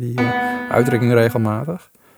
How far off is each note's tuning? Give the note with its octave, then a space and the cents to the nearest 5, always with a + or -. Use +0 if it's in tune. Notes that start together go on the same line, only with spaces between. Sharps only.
B3 -5
B3 -20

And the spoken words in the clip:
die uh, uitdrukking regelmatig.